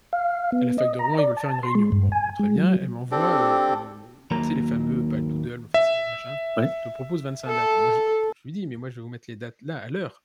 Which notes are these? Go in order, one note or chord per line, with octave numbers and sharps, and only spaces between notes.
F5
B3
D#5
A#5
D5
A5
C6
G#3
G2
G#5
G#3
F#3
C4 D4 G4 A4
D#2 F#3 A#3 A#4 A#5
E5
A4